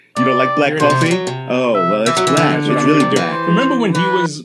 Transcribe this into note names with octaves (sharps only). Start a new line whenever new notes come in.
C3 D5
B2 C5
C3
G3
E3
F#3
C3
E5
E3 E5
F#3
E3
D3
D5
C3
E3
C5
E3 B4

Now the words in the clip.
You don't like black Here it is. coffee? Oh well, it's black. That's it's really black. Remember when he was?